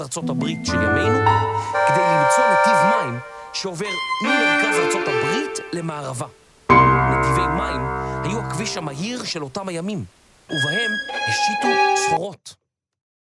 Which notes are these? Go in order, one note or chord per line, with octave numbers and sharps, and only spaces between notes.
E3 B3
A3 C7
F2 D4 C6 D#6
E4 G#4 F#5
G#2 A4
A#5 B5
A#4 C5 D5 G5
C6
D4 G5
F4 A4
G4 A4
C2 C6 C#7
G#6
G#5
G4 G#5